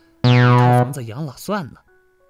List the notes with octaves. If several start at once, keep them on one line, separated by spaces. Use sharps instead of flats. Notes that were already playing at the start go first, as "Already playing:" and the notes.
B2